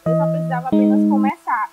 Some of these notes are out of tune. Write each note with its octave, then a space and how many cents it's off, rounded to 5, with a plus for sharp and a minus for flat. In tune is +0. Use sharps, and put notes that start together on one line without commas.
E3 +0 D#5 +20
G#3 +0 D#4 +5